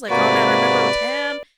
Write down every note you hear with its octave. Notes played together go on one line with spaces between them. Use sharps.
G#2 C3 A#3 F#4 B4 D5